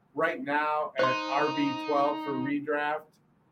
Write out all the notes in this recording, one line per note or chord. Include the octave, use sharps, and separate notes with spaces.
D#4 C5 C6